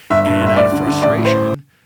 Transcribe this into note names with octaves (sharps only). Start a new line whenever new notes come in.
G1 E5
G2
G1
E5
D2 D5
D3
D3
A1 D5
A2
C5